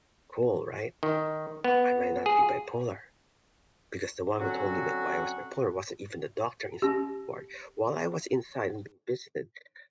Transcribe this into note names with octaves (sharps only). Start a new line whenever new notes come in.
D#3
B3
G#4
D3 F#3 C4 C#4 F#4
C#4 G4